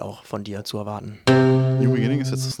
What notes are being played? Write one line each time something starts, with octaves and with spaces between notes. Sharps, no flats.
C3